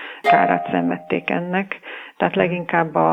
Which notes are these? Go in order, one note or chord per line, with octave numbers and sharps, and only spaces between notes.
G#4 D#5 F5 G5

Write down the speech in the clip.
kárát szenvedték ennek. Tehát leginkább